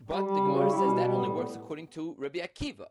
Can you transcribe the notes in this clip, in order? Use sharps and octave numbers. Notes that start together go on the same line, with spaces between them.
G3
G3
C#3
G3 F#4
G3 E4
B2 C#4
G3
A2 B3
A2 B3